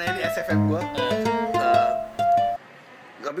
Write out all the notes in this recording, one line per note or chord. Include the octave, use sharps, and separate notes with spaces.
F#4
E5
G#2
D4
B4
A3
A#3
F4
E5
F5
D5